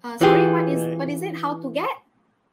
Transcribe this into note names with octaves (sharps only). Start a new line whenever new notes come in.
E3 F4 G4 G#4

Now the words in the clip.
Uh, sorry, what is uh, what is it? How to get?